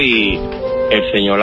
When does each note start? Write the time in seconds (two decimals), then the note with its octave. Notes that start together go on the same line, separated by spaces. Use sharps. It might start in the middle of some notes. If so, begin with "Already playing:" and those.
0.13 G3 B3 G4 A4
0.60 B2 A#4 C5